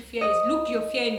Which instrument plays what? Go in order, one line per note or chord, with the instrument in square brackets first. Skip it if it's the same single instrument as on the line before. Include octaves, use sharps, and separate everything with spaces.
[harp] D#5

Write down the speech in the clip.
fear is look your fear in